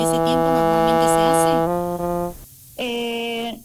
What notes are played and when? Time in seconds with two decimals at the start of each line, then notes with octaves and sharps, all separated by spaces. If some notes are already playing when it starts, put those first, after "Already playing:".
Already playing: E3
1.67 F3
1.99 F3